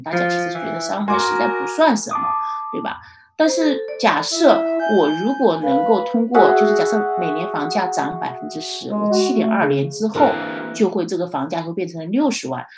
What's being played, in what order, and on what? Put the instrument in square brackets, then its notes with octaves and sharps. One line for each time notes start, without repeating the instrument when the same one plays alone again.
[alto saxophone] F3
E3
[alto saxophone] F#4 [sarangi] A#4 [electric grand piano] G#5 D6 [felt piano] C6
[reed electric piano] A5 D6 D#6
[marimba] C5
A4
D5
[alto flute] E4 [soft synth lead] E5
[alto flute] G#5 [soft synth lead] G6
[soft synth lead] B4 [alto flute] F5
[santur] F#4 G#4 E5 F#5
[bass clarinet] G#3
F#4
A3
C#3
[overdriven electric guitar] D3 A#3 [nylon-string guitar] E3 C4 [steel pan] E4 A4 A#4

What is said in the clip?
大家其实觉得三万块钱实在不算什么，对吧？但是假设我如果能够通过，就是假设每年房价涨百分之十，我七点二年之后就会这个房价会变成六十万，